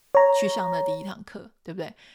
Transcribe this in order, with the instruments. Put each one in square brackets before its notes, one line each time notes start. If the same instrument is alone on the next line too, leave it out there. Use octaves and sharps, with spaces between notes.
[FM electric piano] C#5 A#5